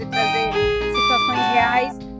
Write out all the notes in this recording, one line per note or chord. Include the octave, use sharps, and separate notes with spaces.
D#5 G5
G#4
D6
F#4 A5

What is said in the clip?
e trazer situações reais.